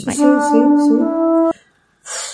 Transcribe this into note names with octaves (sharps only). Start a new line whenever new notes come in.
D4
E4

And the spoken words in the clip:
Sí, sí, sí, sí.